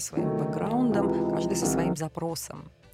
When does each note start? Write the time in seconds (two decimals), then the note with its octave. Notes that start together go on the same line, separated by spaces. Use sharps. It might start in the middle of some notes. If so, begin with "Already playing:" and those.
0.17 D#3 F#3 A3
0.89 C#2 C3 E3 G#3
1.62 C2 C3 D#3